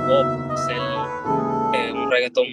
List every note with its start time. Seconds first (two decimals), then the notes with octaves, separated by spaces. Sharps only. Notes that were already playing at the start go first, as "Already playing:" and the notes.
Already playing: F#1 E2 D#3 F#3 E5
0.49 D#5
0.55 E5
0.72 B4
0.78 C#5
0.95 A4
1.02 B4
1.24 D#2 C#3 E3 G#3 A4
1.36 G#4
1.48 A4
1.95 G#4